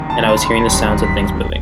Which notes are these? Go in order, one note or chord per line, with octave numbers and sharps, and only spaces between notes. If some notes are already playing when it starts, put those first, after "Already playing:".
Already playing: F#1 F#2 D#3
A5
C6
B5
C6
G1 F#2 D#3 G3
B6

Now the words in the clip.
and I was hearing the sounds of things moving.